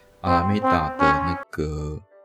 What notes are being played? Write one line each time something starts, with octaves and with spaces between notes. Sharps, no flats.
C4
C4
C#4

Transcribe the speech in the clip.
阿拉梅达的那个。